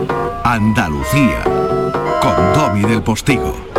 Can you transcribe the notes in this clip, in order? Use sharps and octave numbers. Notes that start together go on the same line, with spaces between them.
A#3
B5
D#4 A#4 A#5 C6
E5
D#4 E4 F5 B5 C6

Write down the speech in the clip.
Andalucía con Domi del Postigo,